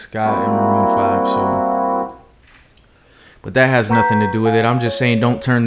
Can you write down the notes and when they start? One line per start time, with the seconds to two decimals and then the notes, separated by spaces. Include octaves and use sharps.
0.24 G3 A#3 C4 E4 F#4
3.89 B4 F#5 A#5 C#6 G6 B6
4.45 F5 G#5
4.86 C#5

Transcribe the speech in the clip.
Scott and Maroon 5. So, but that has nothing to do with it. I'm just saying, don't turn